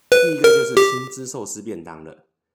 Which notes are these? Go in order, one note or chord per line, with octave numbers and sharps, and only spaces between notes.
B4
A#4
G4